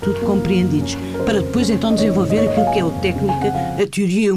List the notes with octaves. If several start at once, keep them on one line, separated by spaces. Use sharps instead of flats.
F#2 A#4
A#3
F3
F#2
C#4
F#3
A#4
C#3 C5
F2
C#4
A#3
D#5
D#3 C#5
G#2
D#5
A#3 C#5
D#5
F#3 F5
G#5
C3
F2
C#3
G#5
C4
F#5
F3 F5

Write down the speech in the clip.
tudo, compreendidos, para depois então desenvolver aquilo que é a técnica, a teoria e o